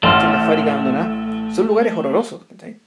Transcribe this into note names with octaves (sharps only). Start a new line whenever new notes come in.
A1 A3 C6 F6